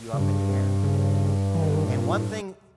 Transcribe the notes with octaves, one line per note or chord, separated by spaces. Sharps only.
G2 C#3
C3
C#3
E3
D#3
D3
D#3
A2
A#2
A2